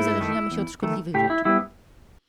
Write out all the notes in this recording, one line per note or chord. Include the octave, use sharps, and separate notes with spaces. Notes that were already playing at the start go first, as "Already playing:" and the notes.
Already playing: E4
D#3 A3
E2
D#3 A3
A2 G4
E4
G3 B3 E4